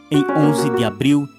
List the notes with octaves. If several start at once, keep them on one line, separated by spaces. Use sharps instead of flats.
F#4
C#4
A#3
F#4
F#4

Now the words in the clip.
em 11 de abril